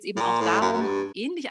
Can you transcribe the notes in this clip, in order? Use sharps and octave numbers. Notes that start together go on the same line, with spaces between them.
A2
A#2
A2
F#2
F#2
G2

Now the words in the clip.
es eben auch darum, ähnlich